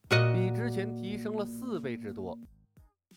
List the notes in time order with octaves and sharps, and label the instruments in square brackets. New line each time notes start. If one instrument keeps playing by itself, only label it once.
[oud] A#2 F#4 D#5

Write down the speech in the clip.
比之前提升了四倍之多。